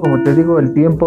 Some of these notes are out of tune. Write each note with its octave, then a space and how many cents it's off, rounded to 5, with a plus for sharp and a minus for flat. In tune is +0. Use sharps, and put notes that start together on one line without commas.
E4 +30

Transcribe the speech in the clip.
como te digo, el tiempo.